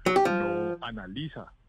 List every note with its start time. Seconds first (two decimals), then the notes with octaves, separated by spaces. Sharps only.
0.06 F#3
0.16 G4
0.25 F3